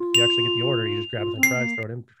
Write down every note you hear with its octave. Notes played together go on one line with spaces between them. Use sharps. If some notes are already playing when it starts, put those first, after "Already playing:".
Already playing: F4
F7
F4
C4
C7
A#3